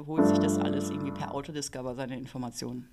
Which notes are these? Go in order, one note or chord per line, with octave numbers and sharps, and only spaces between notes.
G2 F3 A3 D4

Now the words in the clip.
holt sich das alles irgendwie per Autodiscover seine Informationen.